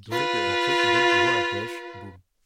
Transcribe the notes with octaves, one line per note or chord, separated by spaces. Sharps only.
F4 B4